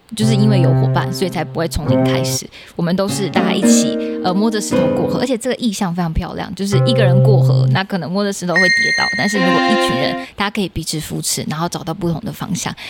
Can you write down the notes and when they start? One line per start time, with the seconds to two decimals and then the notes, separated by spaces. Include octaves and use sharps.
0.19 C3
1.85 C3
3.09 C#3 G4
3.35 F#3 A3 C#4 G4 D#5 F5
3.62 A#3 C4 D#4 A#4 D5 D#5
4.71 E2 G2 C#3 D#4 B4 C5
6.72 C3
8.56 A#6 C7
9.34 C4 F4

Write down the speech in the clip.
就是因为有伙伴，所以才不会从零开始。我们都是大家一起，呃，摸着石头过河，而且这个意象非常漂亮，就是一个人过河，那可能摸着石头会跌倒，但是如果一群人，大家可以彼此扶持，然后找到不同的方向。